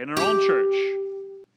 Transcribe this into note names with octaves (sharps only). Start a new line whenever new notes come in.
G4